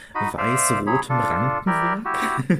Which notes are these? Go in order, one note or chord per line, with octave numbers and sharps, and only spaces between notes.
D#4 F#4 D#5 B5
C5 D5 E5 F5
F#3 G#4 C#5 B5
D4 F4 A4
E4 G4 A#4 D5
E4 F#4 G4